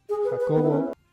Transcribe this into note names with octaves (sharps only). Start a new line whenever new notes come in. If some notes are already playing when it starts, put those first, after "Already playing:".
G#4
B4
B4
B3
E4
C#4